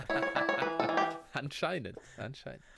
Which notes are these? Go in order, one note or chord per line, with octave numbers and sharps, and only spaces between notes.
E4 C#5
C#5
E4 D5
C#5
E3 B4
A4
E3
G4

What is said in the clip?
anscheinend, anscheinend.